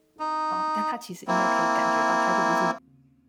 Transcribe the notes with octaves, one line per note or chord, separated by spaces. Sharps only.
D#4
A#3 C4 E4